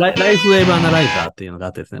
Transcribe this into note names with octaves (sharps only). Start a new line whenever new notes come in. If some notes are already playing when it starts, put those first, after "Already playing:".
A#3
B4
F#2 C3
G#4 B4